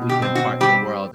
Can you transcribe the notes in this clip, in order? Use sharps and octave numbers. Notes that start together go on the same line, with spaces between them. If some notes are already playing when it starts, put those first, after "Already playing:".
Already playing: B2
G4
C4
F#4
G3 G4